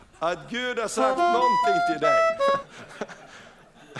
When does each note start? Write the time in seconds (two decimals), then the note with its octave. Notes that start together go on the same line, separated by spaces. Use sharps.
0.98 C4
1.18 F4
1.41 B5
1.63 F5
2.03 E5
2.40 C#5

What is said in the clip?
att Gud har sagt någonting till dig.